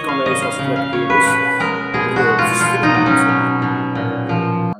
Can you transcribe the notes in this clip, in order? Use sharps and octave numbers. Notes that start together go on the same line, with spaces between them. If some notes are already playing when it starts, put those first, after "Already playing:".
Already playing: D#3 A#3 C#5 D#5
F5
C#3 D#5
F5
C#3
F5
C#3 C#5
B4
B2 B4
G#3 A#4
B2 G#4
F#4
G#3
F4
B2 F4
D#4
F#3
C#4
B2
B2
A#2
F3